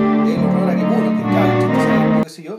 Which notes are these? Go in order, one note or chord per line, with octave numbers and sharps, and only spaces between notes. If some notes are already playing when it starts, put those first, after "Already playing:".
Already playing: D3 A3 D4 G4
D2 D3 F#3 A3 C4
D3 A3 D#4
A#2 G3 D4 F#4
D#3 A3 C4 D#4